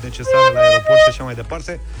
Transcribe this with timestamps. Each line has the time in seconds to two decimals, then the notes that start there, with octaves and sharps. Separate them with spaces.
0.26 C5
0.55 D#5
0.86 D#5